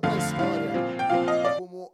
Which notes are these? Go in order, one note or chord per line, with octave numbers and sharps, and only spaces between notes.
F2 D3 F3 A3 F5
A2 G3 D4 F5
A#2 F3 C4
G5
A#2 F3 C4 F5
D#5
D5